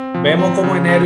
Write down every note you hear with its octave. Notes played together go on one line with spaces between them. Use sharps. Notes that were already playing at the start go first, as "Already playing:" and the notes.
Already playing: C4
F3
C4
C#3
C#3